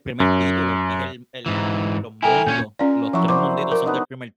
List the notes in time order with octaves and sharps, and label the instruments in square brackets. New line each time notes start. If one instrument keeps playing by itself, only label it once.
[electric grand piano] F#2
[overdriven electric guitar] G#2 E3
[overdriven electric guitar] E4 A#4 [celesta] A4 G5 G#5
[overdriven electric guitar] A#2 C#4 [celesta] G6 G#6
[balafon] C#4 D5 [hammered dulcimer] F4 A#4 G#5
[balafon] F3 C#6 [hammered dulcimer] F#3 E4
[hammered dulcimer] F#4 C5 D5 [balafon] D6
[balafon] A#4 [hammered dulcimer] D6
[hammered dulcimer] B3 D4 D#4